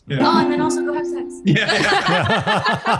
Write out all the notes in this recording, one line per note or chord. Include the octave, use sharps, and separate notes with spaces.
C4 D4 F4 A5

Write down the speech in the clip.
Yeah. Oh, and then also go have sex. yeah.